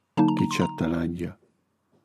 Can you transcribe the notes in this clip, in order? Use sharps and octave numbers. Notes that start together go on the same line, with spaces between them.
D3 F#3 A#3 D#4 A5
A#5
A#5
C6
A#5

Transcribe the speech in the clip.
che ci attanaglia